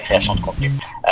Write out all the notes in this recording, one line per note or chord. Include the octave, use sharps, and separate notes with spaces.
G2
G#2
E3
D#3
C#3